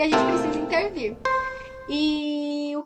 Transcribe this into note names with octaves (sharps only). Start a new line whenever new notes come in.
A2 C3 A#3 C4 A4
C5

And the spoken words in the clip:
a gente precisa intervir. E